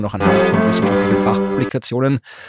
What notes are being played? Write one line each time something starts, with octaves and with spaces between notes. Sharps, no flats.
G2
F2 G3
F2 A3
G2 G3
G3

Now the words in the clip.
noch anhand von wissenschaftlichen Fachpublikationen